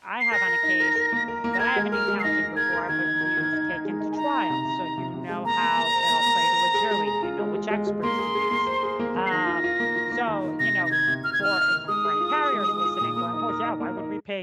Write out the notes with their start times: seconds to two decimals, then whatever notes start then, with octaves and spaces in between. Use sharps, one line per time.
0.20 C7
0.32 A#4 A#6
0.47 A#4
0.63 D#4
0.80 A#4
0.96 A#4
1.12 A#3
1.28 A#4
1.44 A#3
1.54 A#6
1.60 A#4 G#6
1.76 G#3
1.92 A#4 F6
2.08 G#3
2.20 C7
2.24 D#4 A#6
2.40 D#4
2.56 A#4 G#6
2.73 A#4
2.88 D#3 G#6
3.05 D#3
3.21 D#3
3.37 D#3
3.53 D#4
3.69 D#4
3.85 G#3
4.01 D#4
4.12 G#5
4.17 D#4 A#5
4.34 D#4
4.50 C3
4.65 C3
4.81 D#4
4.98 C3
5.14 C3
5.29 G#3
5.45 A#3 A#5
5.62 A#3
5.77 A#3
5.94 C5
6.09 A#3
6.26 A#3
6.42 C5
6.58 C5
6.74 G#4
6.91 G#3
7.07 G#4
7.23 F4
7.39 G#3
7.55 G#3
7.71 G#3
7.87 G#3
8.02 A#3 C6
8.19 G#4
8.35 G#4
8.51 A#3
8.67 C5
8.83 G#4
8.99 A#3
9.15 A#3
9.26 C7
9.31 D#3 A#6
9.47 F4
9.64 F4
9.80 A#3
9.96 F4
10.11 A#3
10.28 D#3
10.44 D#3
10.59 C3 A#6
10.75 D#4
10.86 A#6
10.91 D#3 G#6
11.07 C3
11.24 C3 F6
11.33 G#6
11.40 D#3 F6
11.56 D#4
11.72 D#3
11.88 G#3 D#6
12.04 G#4
12.20 F4
12.36 G#4
12.52 G#3
12.68 G#3
12.84 F4
13.01 A#2
13.16 A#3
13.33 D#4
13.49 A#4
13.64 D#4
13.80 A#3
13.97 D#4